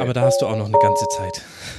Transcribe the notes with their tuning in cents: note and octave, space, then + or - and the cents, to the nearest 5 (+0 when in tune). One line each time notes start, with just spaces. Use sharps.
F4 +20 C#5 +0 G5 +0
G#4 +0 D5 -45 A#5 +0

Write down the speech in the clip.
Aber da hast du auch noch eine ganze Zeit,